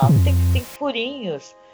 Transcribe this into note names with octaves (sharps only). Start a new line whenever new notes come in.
A2
C3
F2